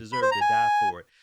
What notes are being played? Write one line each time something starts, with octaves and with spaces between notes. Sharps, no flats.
B5
C5
A#5
G#5